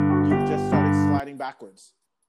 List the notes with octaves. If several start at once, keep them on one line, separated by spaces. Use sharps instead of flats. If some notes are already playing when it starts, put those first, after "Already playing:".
Already playing: G2 D3
F#4
G1 G4
G2 D3